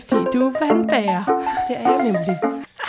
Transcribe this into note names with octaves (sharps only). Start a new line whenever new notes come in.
C4 F4 A4 C5
C5
C5
D#5
A3 C#4 F#4 A4 F5
D#5
A5
C#4 F4 A4 F#5
A5
F#5
C#4 F4 A4 F#5
F5
D#5
F5
A#3 C#4 A4 F5